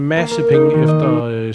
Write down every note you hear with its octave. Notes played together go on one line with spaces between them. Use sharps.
A#3
A#4
D#4
D#3
D#5
D#4